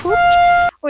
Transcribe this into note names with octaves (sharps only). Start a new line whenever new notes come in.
F5